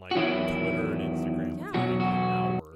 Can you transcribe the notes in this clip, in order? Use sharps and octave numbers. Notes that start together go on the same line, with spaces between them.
F#4
E2 D#3 F#3 E4
E2 B2 F#3 F#4
F#4